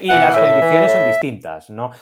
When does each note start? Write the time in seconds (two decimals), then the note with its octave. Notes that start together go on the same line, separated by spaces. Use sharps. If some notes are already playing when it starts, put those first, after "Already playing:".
0.09 E3 F#5
0.34 A2 E5
0.60 E3
0.85 A2